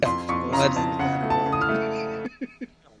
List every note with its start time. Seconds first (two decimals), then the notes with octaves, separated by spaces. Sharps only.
0.05 F2 C6
0.29 F2 C#6
0.53 C#3 A#5
0.76 F2 A5
0.99 C#3 F#5
1.23 A3
1.30 A5
1.46 C#3
1.52 D#6
1.62 F6
1.69 A3